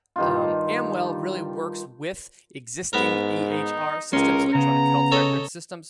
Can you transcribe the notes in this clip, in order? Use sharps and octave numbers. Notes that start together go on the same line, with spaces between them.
G2 D#3 F4
G#2 B3 A#4
D#4
C#2 C#4 A#4 C6
C#3 B3 A#5
A4 C#5 D#5